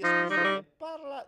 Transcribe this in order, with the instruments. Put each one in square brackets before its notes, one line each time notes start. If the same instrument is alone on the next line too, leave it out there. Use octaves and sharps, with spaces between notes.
[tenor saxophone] F3 [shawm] D#4
[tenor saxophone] G3 [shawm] D#4
[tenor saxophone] F3
G3